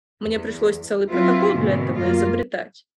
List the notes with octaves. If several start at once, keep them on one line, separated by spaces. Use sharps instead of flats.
E2
F#3 C4 E4 F4 B4
G#2 B2 D3 E3 A#3 C4
F#2 G3 A3 A#3 F4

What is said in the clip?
мне пришлось целый протокол для этого изобретать.